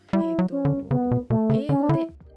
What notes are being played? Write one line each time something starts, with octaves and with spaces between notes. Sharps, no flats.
G3 E4
F#3
C#4
D3
C#3 B3
B2
B2 A3
C#3
D3 C#4
D4
D3 E4